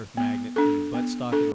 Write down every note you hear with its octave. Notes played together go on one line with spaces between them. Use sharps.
B3
D4 A4
B3
D4 A4